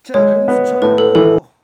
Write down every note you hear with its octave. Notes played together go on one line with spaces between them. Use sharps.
G#3 C#5
B3
A2 B4
A4
E3 A4